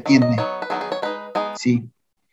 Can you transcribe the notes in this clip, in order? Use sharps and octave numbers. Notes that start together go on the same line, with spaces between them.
D#3 F#3
D#5
F#3 B3 D#4 C#5
B4
D#3 F#3 B3 D#4 G#4
G#4
C#5
G#3 D#4 B4
G#3 B3 D#4 G#4